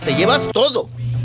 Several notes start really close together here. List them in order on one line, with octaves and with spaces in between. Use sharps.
F3 C3 A2